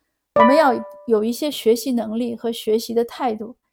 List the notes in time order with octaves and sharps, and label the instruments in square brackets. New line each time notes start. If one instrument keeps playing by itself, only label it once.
[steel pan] D5 B5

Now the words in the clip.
我们要有一些学习能力和学习的态度，